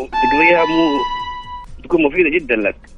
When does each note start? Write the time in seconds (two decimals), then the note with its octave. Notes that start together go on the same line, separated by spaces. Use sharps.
0.13 A5
0.57 B5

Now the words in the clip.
تقضيها مو تكون مفيدة جدا لك.